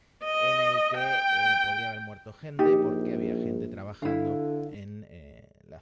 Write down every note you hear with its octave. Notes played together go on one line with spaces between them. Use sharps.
D#5
G5
A#1 D#4 G4
D3 E4 F5